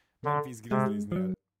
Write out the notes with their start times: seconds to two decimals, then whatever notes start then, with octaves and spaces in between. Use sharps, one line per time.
0.25 D3
0.71 C3 G#3
1.12 F3
1.16 F#3